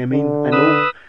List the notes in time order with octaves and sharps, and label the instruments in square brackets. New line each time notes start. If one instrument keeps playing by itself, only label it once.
[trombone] D3
[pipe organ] B4 D#6 E6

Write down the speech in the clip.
I mean, I know